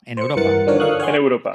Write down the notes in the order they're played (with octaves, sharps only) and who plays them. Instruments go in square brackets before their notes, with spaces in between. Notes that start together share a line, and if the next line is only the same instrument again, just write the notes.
[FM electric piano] C5 C#7
G2 E3 A#4 F#5 A6 C#7
D3 D#3 F3 D4 A#4 C#5
A4 F5 C#6 D#6 F#6
C#5 F#5 G#5 C6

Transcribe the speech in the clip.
En Europa. En Europa.